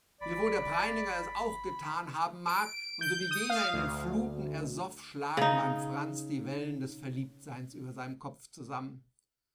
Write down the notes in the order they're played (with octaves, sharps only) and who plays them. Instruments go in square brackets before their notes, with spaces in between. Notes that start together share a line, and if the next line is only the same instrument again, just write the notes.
[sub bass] G#1 [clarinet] D5 [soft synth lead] B5
[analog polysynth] D7
G6
D#6
F5
D2
[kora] C#3 D#4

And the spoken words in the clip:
wiewohl der Preininger es auch getan haben mag, und so wie jener in den Fluten ersoff, schlagen beim Franz die Wellen des Verliebtseins über seinem Kopf zusammen.